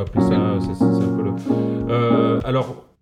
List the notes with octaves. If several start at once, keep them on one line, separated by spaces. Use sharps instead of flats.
A#2 F#3 C#4
A#2 F#3 C#4
A#2 G#3 C#4
A#2 G#3 C#4